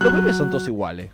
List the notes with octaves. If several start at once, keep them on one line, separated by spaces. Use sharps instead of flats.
F#3 F#6